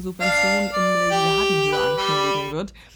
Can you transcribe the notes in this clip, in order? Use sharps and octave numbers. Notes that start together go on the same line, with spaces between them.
D4 F5
D5
G4
B4
G3 B5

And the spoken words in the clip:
Subventionen in Milliardenhöhe ankündigen wird.